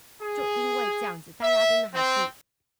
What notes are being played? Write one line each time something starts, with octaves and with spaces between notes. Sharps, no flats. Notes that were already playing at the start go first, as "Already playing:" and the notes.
G#4
E5
C4